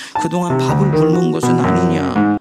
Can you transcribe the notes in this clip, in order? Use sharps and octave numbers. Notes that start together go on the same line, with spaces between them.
A5
C3
D2
D#3
F#4
B2
F#2
G#2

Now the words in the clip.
그동안 밥을 굶은 것은 아니냐?